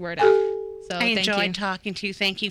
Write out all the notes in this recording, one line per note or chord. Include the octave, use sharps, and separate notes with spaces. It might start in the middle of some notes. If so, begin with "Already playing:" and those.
G4 A4 G#5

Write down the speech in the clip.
word out. So I enjoyed talking to you. Thank you